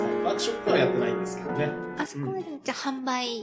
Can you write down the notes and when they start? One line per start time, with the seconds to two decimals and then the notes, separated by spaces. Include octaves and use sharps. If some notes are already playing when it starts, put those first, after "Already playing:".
Already playing: A#2 G#3 D#4 G#4
0.67 B2 F#3 D4 F4 G#4
1.44 D3 F3 B3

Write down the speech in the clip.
はい。ワークショップはやってないんですけどね。あそこで、じゃあ販売。